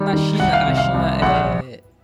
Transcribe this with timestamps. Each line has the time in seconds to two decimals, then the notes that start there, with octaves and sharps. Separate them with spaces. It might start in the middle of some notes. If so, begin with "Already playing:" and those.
Already playing: D#3 G3
0.13 D#3
0.40 C2 F#5
0.53 F5
0.67 C3
0.77 F5
0.94 C2
1.22 A#1 F#5